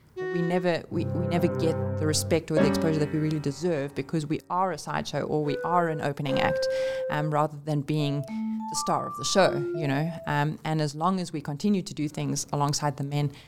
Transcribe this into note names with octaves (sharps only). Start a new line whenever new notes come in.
F#4
G2 C3
F#2 G3 C#5
B4
C5
E5
A3
A5
D6
F4
E5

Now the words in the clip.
we never we, we never get the respect or the exposure that we really deserve because we are a sideshow or we are an opening act um, rather than being the star of the show, you know. Um, and as long as we continue to do things alongside the men,